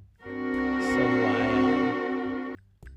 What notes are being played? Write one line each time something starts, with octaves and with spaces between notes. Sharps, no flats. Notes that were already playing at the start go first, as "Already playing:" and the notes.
C4 D4 F#4 A#4